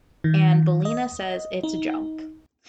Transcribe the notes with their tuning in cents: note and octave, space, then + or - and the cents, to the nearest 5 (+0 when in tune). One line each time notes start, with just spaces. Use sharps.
D#3 +30
D#5 +10
D#4 +25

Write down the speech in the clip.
And Billina says it's junk.